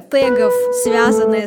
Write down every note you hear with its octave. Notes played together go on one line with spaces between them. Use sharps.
B4
A4
A3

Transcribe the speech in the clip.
тегов, связанное